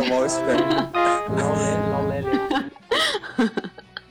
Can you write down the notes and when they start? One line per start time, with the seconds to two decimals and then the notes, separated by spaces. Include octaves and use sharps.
0.19 E4
0.55 C#3 F4
0.95 F4 G#4 D#5 D#6
1.28 A1 F2 G#3
2.24 G4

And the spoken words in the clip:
Lau espere. Laulé- Laulélia.